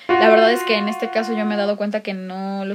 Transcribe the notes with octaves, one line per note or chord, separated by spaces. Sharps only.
F4 F#4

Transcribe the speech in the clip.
La verdad es que en este caso yo me he dado cuenta que no lo